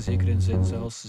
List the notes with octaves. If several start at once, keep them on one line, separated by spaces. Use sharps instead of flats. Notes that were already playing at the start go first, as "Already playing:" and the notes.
F#2
F#2